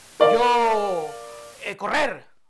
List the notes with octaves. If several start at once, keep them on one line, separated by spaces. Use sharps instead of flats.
A#4 D5 F5